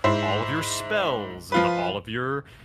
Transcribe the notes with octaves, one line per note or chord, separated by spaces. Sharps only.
G#2 E4 C5
F3 F4 B4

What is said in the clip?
all of your spells and all of your,